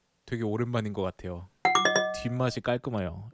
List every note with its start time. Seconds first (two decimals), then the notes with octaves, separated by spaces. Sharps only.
1.65 F#5
1.75 D6
1.85 D#5
1.96 D#5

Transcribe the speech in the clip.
되게 오랜만인 것 같아요. 뒷맛이 깔끔해요.